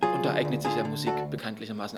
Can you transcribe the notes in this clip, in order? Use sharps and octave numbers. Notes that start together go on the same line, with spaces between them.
F#3 F4 G#4
D3
D2
D3 F4 G#4
D3
D2 F#4 A4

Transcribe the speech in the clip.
Und da eignet sich ja Musik bekanntlichermaßen